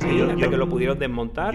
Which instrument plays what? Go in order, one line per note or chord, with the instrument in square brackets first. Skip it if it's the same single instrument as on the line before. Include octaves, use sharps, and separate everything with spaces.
[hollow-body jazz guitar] D#3 F3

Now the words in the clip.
Sí, ahí, yo- hasta yo- que lo pudieron desmontar.